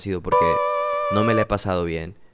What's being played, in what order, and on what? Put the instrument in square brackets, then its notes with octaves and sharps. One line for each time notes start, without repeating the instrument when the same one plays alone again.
[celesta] B4 B5 [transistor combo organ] D5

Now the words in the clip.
sido porque no me la he pasado bien